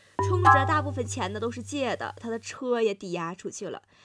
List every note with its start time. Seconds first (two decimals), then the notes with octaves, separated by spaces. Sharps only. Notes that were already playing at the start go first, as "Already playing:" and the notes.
0.19 G2
0.45 G5 G#5 C6 D6 E6 G#6